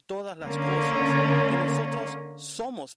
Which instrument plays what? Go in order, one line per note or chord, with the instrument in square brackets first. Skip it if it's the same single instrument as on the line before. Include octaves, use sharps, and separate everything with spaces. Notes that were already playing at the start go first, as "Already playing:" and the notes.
[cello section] D3 A#3 C#4